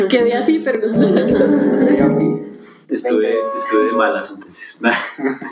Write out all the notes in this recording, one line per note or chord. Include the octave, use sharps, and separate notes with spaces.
G#3 A3 D#4
E3 G3 A3 G#4 D5 E5
G#3 D4 D#4 A4 B4 C#5
B3 C4 D#4 F#4 G#4
G#3 D4
D#3 F3 A#3 B3 D#4 G#4
C#5